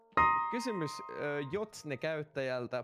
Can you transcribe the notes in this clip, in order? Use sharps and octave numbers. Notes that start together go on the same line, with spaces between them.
A#5 C6 D#6 A#6